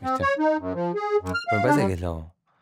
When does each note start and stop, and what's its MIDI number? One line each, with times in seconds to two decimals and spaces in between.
0.03 0.16 60
0.22 0.34 73
0.39 0.57 63
0.58 0.73 42
0.74 0.92 53
0.95 1.16 68
1.21 1.32 42
1.34 1.44 89
1.48 1.64 77
1.65 1.76 62
1.77 1.86 55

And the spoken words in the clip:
¿viste? Pero me parece que es lo